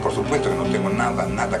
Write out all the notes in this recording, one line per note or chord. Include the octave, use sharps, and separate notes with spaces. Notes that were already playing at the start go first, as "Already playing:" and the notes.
Already playing: A2 G4
C#4
B2
G4
B2 F#3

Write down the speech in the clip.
por supuesto que no tengo nada, nada